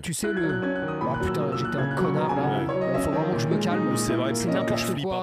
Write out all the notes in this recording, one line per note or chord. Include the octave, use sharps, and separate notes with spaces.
E4 F#6
G#6
F#3
F#6
C#4 G#6
F#6
D#3
D#6
A#2 B5
F#6
F#3
E6
A#3 D#6
E6
A#2
F#6
C#3 G#6
F#6
F#3
C#6
B3 A#5
G#5
C#3
F#5
E4 E5
C#5
F#3
D#5
C#4 E5
D#3
A#2
G#3
D#4
A#2
E4
A#3
C#4 D#5
D#5
A#2
E5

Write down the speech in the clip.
Tu sais, le. Oh putain, j'étais un connard là. Ouais. Euh, faut vraiment que je me calme. Ou c'est vrai, C'est putain, que je n'importe flippe quoi.